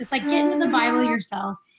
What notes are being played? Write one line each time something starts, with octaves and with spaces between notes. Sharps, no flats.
D4
F4
D#4